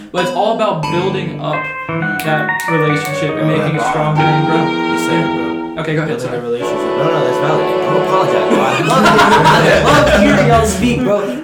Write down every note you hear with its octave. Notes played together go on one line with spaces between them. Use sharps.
B3 C5 B5
G1 D3 A5 B5
C5
E3
F#5
F#4
A#5
D5
F#5
C#5
D#4
D3
F#5
E2 F3 A#4 G5 D7
E3 F#3 A3 D4
D#3
D#3
D2
C3
B1
G#3
D3
D#2
F#3
D2